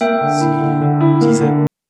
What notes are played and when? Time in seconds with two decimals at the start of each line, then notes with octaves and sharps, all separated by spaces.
0.01 A#3 E5 G5
0.21 D3
0.40 E4
0.61 D3
0.81 D3
1.01 E4
1.21 A#3
1.40 D3